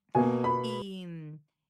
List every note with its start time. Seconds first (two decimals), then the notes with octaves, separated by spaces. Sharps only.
0.15 B2 A#3 G#5
0.44 B5